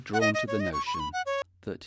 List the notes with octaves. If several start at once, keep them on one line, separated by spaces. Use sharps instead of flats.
F#5
D#5
D#5
C#5
D#5
C#6
B5
C#6
B5
F#5
C#5